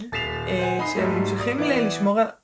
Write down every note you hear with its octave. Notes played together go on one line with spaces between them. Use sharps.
D#1 A6 B6 C7 E7 F7
C5 F#5 G#5
D#4 B5 D#6 C7
G#2 F#3 G3 A3
D5 D#6
E3 B3 D5